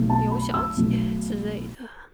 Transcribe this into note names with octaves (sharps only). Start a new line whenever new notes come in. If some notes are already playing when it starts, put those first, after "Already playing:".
Already playing: B1 B2 F#3 A3
A5
B5
E6
B1 B2 F#3 A3